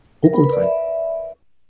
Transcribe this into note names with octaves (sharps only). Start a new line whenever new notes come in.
A#4
B5
B4
D5
E5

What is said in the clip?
Au contraire,